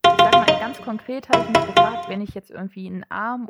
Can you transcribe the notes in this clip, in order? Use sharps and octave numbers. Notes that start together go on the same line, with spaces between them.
F4
F4
F4
D#4
E4
E4
F4